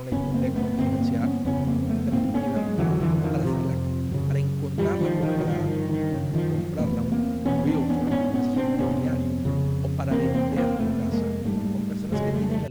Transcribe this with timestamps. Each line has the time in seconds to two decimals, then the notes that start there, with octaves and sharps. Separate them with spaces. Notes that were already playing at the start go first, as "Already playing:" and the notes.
0.12 F#2 C#3 B3 C#4
0.34 A#3 C4
0.56 A3 B3
0.78 G2 D3 A#3 C4
1.00 A#3 C4
1.23 B3 C#4
1.45 F2 C#3 B3 C#4
1.67 A#3 C4
1.89 A3 B3
2.12 G#2 A#3 C4
2.34 B3 C#4
2.56 F#3 G#3
2.78 F2 D3 E3 F#3
3.01 D3 E3
3.23 D#3 F3
3.45 F2 C3
4.11 F#2 C#3
4.78 G#2 F3 G3
5.01 D#3 F3
5.23 D#3 F3
5.39 F#3
5.45 G2 D3 D#3 F3
5.67 D#3
5.89 D#3
6.11 F#2 C#3
6.33 D#3 F3
6.78 E2 B2 A3 B3
7.12 A#3 C4
7.45 E2 B2 B3 C#4
7.67 C4 D4
7.89 B3 C#4
8.07 D4
8.11 G#2 B3 C#4
8.34 B3 C#4
8.56 C4 D4
8.78 F2 C3 B3 C#4
9.45 F2 C#3
10.11 E2 C3 A#3 C4
10.34 A#3 C4
10.51 C#4
10.56 A#3 C4
10.79 F2 C3 A3 B3
11.12 G#3 A#3
11.45 G#2 G3 A3
12.11 F2 C#3 F#3 G#3
12.33 G3 A3
12.50 A3